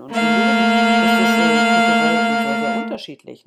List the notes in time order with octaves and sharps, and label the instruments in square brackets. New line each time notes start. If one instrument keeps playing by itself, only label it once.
[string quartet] A3 A#3 F5